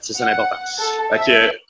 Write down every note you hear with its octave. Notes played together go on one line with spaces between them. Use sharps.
F#5
A4
E5